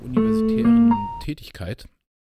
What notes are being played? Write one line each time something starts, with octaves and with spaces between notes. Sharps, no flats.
A3
A#3
A#5